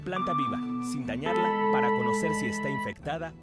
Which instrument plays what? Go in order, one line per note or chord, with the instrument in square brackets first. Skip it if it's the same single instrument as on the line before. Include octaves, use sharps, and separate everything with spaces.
[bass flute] B3 [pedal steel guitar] D6
[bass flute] G#3 [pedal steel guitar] A4 [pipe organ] B5